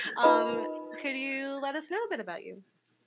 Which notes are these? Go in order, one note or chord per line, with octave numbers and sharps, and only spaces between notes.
D#4 F4 A#4 B4 D#5 B5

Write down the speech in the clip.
um, could you let us know a bit about you?